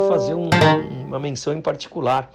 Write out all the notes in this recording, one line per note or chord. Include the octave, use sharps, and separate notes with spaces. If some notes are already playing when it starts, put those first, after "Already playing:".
Already playing: G3
F3
D#3